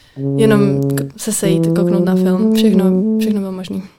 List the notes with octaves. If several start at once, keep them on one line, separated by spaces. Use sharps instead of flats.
C#3
E3
F3
F#3
A3
F#3
A3